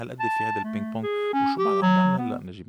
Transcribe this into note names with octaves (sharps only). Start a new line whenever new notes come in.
A5
A3
G#4
C#4
G4
F#3
B3